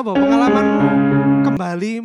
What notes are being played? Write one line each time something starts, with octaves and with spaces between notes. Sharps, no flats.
C#4
G#3
C#3
C#3